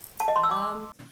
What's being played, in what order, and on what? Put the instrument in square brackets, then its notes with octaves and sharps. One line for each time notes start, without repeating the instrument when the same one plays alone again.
[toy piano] A5
D#5
C6
E6
D6